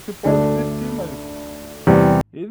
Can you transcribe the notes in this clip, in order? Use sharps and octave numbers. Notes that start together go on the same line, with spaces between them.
D2 D3 A3 D4
E2 C3 G3